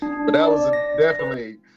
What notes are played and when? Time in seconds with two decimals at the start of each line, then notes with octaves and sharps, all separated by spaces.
0.02 D4
0.44 D5
0.73 A#6
1.19 B4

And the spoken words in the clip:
but that was a, definitely